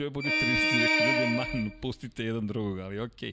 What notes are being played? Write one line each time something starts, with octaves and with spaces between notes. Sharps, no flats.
D#4 D7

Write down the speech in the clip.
ovaj bude 13. Rekao, ljudi, man, pustite jedan drugog, ali okej.